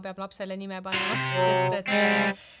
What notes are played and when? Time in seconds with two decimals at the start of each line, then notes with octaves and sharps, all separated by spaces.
0.94 F#3 C5
1.13 C3 C5
1.31 F#3
1.88 G3 G#3 C4